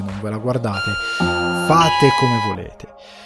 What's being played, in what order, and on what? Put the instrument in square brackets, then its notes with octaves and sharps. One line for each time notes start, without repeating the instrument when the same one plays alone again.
[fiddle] F6
[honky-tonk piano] F2
[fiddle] G#5 B5 [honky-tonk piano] F7 F#7